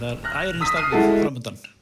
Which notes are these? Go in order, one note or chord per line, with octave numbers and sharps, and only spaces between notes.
F6 F#6 A#6
D#6 E6 B6 D#7
D#6 F6 C7 D#7
G#3 E4 F#4 A4